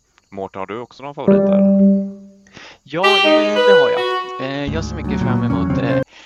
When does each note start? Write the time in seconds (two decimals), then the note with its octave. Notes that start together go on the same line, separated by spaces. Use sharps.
1.28 G3
3.04 G4
3.24 D#4
3.56 B4
3.96 F#4
4.67 D2 G#2
5.04 D2 F#3
5.21 A#2
5.50 E2 D3 F#3 C#4
5.70 C3 C4 C#4
5.89 C5